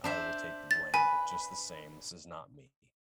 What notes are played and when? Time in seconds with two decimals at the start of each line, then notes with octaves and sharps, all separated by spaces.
0.04 D4 C5 E5
0.71 A6
0.94 B4 G#5